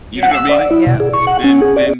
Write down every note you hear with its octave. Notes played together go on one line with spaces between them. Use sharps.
F#5
E6
D5
E4
B2
G#4
C#6
F#5
C#4
G#4
D5